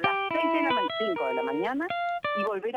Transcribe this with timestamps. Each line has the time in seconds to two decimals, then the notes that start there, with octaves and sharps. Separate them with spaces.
0.04 G4
0.31 E4
0.70 B4
0.90 E5
1.16 A#4
1.90 F5
2.25 D5